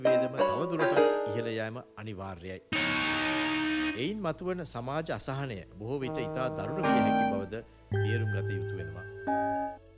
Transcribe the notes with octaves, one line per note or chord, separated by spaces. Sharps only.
C4 E4 D#5
G3 F#4 C#5 B5
E4 F4 G4 C#5
D4 D#4 G#4 A#4
D#4 C#5
D#3
A3 C4 D4 A#4 G5
G#2 G4 G6
C#4 D#5 G#5